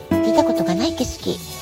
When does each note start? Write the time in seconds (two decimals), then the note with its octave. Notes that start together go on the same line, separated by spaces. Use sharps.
0.11 E4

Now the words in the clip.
見たことがない景色、